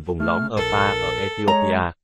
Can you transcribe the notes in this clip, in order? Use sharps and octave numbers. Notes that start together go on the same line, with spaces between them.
A3 F6
A#1 A4 A#4
G#3 C#5 A#5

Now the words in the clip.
vùng lõm Afar ở Ethiopia,